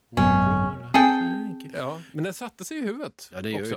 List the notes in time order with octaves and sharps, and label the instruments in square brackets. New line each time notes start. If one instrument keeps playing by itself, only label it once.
[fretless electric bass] G#1 F#2 B2 [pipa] C#4
[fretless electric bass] C4 [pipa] G#4 A4 G5